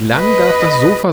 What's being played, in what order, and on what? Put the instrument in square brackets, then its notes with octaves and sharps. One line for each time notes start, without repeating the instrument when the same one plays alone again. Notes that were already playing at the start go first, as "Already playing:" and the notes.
[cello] B4 D#5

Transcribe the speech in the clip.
lang darf das Sofa